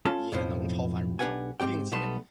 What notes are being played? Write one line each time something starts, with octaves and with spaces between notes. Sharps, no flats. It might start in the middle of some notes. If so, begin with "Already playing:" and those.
C#4 F4 A4 A5
B1 F2 A2 F3 C5
B1 D4 G4 B4 F#5 G#5
G#2 D#3 C4 G4 G5
B1 G3 A3 B3 A5 C6